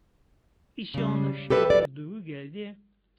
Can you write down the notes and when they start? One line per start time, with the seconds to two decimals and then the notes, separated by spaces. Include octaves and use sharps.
0.94 C#3 G3
1.50 G4 A4 B4 D5 E5
1.70 D5